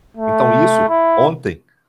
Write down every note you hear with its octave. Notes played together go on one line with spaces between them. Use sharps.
A3
E4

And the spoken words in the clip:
Então isso, ontem,